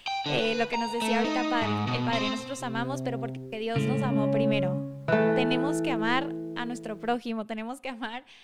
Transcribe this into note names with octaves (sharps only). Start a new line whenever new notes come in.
G5
D3
B4
A#5
A3
D#4
G#2
B2
C4
C3
A2 C#3 G#3
C#4
E3 A3